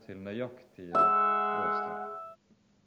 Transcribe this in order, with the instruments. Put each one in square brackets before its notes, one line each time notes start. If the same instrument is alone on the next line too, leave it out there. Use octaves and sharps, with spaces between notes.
[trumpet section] G#3 F#5 [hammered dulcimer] E5